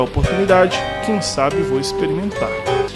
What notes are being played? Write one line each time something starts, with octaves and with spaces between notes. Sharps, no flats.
F#3 G3 B3 D#5
B2 A#3
C4 C#4 D#5 G5
G3
A4 C#5
B2 F#3 G4 G#4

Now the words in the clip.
oportunidade, quem sabe vou experimentar.